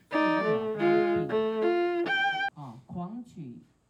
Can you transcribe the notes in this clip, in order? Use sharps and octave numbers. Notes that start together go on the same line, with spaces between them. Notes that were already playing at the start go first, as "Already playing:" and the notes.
D#4 D5
A3
G#3 F4
A3
F4
G5